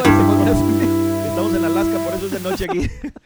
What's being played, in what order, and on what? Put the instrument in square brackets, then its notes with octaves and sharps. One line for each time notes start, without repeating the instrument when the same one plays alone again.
[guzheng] G2 [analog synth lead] E4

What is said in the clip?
¿Ese podcast es en vivo? Estamos en Alaska, por eso es de noche aquí.